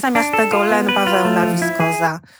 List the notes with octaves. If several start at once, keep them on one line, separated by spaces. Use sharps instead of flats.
D4
A4
F4
B3
B4
F4
A3
F3
E4
G#4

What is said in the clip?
zamiast tego len, bawełna, wiskoza,